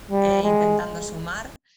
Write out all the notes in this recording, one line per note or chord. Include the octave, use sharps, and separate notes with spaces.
G3
G#3